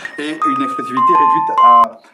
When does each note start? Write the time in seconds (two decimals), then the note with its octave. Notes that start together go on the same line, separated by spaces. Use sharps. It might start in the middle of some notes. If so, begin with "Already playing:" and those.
0.05 A#6
0.42 D#6
0.97 C6
1.15 A5
1.58 C6